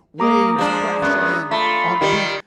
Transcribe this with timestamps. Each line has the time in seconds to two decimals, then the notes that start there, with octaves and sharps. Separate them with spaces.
0.20 A#3 A#5 D6 D#6
0.58 F3 G#3 D4
1.02 F#2 B3
1.51 A3 F4 B5
2.01 D#3 G3